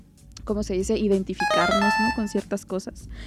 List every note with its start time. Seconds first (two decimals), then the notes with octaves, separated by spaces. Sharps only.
1.40 G#5
1.50 D#5
1.61 F5
1.71 E5
1.81 A5